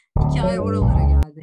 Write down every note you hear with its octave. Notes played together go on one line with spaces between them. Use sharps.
D1
F#3
G2
A#1
C#2